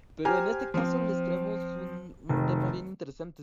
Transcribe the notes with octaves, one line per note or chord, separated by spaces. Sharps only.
G4 C5 G#5 A#5 F6
F3 C4
F1 D#3